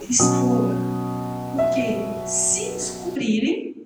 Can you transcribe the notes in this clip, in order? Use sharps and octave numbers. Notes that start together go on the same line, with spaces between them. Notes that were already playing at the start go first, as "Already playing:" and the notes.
B2 F#3 C#4 D#6
E5